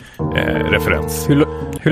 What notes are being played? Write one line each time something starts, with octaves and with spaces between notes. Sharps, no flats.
D#2 D#3
A4
C#3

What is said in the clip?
eh, referens. Hur, hur